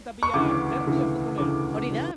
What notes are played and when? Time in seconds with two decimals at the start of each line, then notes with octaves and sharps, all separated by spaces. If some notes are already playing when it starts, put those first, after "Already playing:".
0.23 C#6
0.34 D2 C#3 E3 D6
0.86 D2 C#3 E3
1.38 D2 C#3 E3 D6
1.91 C#3 E3